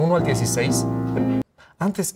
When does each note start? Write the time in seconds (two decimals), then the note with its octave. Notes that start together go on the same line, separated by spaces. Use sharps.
0.18 C2 A#2 F3
0.67 C2 A#2 F3
1.17 A#2 G#3 C4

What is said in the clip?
1 al 16. Antes,